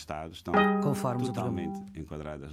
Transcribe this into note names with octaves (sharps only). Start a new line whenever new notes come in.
G3 G#4 D#5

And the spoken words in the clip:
Estado estão Conforme totalmente enquadradas